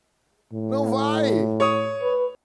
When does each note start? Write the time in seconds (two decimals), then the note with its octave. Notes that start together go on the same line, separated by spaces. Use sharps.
0.54 A2
1.60 C#5 C#6 D#6
2.02 B4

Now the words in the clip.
Não vai.